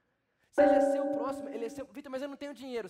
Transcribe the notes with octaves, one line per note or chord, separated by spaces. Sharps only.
C#4 D4 C#5 D5